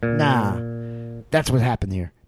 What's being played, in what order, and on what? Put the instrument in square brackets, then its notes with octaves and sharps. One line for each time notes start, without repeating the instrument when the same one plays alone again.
[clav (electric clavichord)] A#2